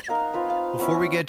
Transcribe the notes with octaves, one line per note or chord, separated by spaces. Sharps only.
D#4 A#4 F5 F#5
C4 F4 B4
F5
B3 C#4 E4